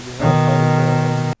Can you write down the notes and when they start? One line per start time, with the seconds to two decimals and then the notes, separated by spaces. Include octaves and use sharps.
0.20 B2 D#3